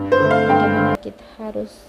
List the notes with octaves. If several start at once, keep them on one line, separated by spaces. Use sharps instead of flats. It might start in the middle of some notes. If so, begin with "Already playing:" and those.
Already playing: G2
C5
D3 A3
F5
G2 G5
D3